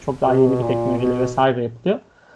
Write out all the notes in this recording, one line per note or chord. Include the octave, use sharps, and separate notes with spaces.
B2
C3
B2
A#2
B2